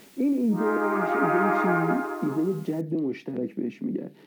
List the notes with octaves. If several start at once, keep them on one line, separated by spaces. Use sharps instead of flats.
D#4 F4 G4 G#4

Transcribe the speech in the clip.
این ایده میشه ایده چی؟ ایده جد مشترک بهش میگه